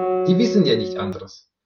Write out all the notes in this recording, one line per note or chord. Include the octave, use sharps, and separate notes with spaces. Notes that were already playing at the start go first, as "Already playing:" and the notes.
Already playing: F#3